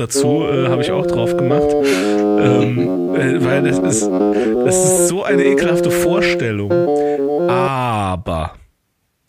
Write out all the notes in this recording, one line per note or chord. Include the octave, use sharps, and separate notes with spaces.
C#3
D3
D3
F3
F3
D3
F#3
F3
D3
C#3
F#2
G#2
F2
F#2
F2
F#2
F2
F2
F#2
F2
F#2
F#2
A2
G#2
F#2
G#2
G#2
B2
A2
B2
F#3
F3
C#3
C#3
F3
F3
D3
C#3
D3
F3
F#3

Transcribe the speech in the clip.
dazu, äh, habe ich auch drauf gemacht, ähm, äh, weil das ist, das ist so eine ekelhafte Vorstellung. Aber